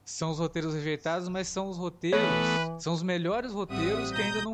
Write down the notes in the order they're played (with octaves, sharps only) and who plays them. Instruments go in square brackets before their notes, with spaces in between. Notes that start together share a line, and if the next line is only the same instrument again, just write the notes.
[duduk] E3 [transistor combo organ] A3 B3 [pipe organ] B4 [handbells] C#5
[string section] A1 G3 C4 E5 F#5 D#6
B2 A#5 D#6 G6 A#6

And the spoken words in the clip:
são os roteiros rejeitados, mas são os roteiros, são os melhores roteiros que ainda não